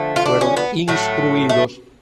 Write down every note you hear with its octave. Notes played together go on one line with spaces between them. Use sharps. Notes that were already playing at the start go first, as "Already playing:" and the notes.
Already playing: D3 F3 A3
F4
D4
C#4
B3
A2 F#3 A3
A3